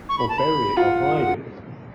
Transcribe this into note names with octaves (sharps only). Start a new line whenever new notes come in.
C#6
B5
A5
B5
F4 F#5